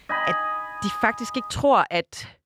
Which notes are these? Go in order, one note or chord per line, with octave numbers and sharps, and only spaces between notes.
D#5 G#5 B5